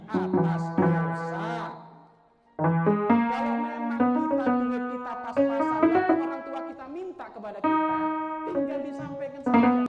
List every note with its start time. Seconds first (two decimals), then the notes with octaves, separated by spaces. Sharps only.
0.14 F#3
0.33 F#3
0.37 E3
0.78 F#3
0.82 E3
2.59 D#3
2.64 E3
2.86 G#3
3.10 A#3
4.00 B3
4.15 D#4
4.31 C#4
4.46 B3
5.37 C#4
5.59 D#4
5.83 E4
5.95 F#4
6.09 E4
7.64 D#4
8.55 C#4
9.46 B3
9.54 A#3
9.63 B3